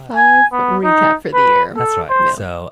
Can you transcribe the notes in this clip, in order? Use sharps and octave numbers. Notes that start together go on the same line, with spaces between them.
G#5
B3
D#4
B4
A4
C5